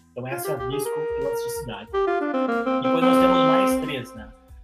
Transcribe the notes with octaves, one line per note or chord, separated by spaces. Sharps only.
F4
G4
G4
G#4
A#4
G4
F4
D4
C4
A#3
C4
C4
C4